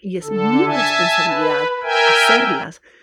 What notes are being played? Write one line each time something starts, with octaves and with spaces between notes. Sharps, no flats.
D3 A4
E5 G#5 A5
B4
A#4 E5 G5 G#5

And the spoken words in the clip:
y es mi responsabilidad hacerlas